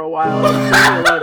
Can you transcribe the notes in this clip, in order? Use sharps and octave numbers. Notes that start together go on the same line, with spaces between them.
C3 G#3 D5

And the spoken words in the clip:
a while it was doing a lot